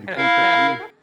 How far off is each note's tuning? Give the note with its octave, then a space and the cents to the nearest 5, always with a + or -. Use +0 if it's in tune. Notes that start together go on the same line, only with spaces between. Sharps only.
E4 +0 A#4 +0 F5 +0